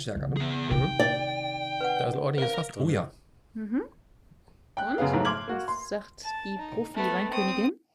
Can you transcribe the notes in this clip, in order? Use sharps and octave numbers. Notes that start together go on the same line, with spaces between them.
C#3 E3
B3 G#4
C3 D#3 G5
D5
B4 F#5
A#4 C5 F5
G5 F#6
F#2 C#3 B3 G#4 F5
G#2 F3 F#3 A3
C6 D6 F6 G#6 F#7
A#3 F#4
C6
A5
D#4
A3 B3
C4 D#6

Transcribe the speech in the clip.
stärker, ne? Mhm. Da ist ein ordentliches Fass drin. Oh ja. Mhm. Und? Was sagt die Profi-Weinkönigin?